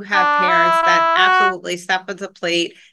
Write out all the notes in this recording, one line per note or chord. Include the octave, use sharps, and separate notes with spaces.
D4
E4
E4
F#4